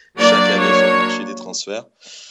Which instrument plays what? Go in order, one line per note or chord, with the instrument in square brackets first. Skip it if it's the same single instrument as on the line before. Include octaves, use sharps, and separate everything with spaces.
[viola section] F#3 A#3 D4 D5
C#5